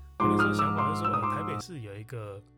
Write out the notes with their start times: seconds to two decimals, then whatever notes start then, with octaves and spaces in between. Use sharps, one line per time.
0.20 G#2 F3 G#3 C6 D6
0.39 D#6 F6
0.59 D6 E6
0.78 C6 D6
1.04 E6
1.14 D#6
1.23 C6 D6